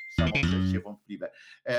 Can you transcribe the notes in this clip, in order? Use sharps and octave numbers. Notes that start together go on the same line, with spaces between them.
E2
E3
C#3
E2
F#2